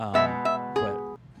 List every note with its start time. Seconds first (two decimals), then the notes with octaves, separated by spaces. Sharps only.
0.14 B2 G#3 B3 E5
0.45 E5
0.76 G#4